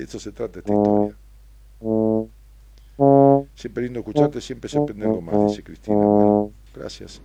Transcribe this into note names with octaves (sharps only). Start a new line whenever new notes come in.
G#2
A2
C#3
D3
D3
A2
G#2
G#2